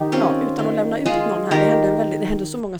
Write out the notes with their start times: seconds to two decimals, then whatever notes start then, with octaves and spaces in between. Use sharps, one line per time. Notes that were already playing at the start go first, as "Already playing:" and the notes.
Already playing: D#3 D#4 G4
0.12 C4 C#4 F4
0.59 D#3
1.06 G#3 F4 G#4
1.51 D#3 G4 A#4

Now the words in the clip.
ja, utan att lämna ut någon här, det hände, en väldigt, det hände så många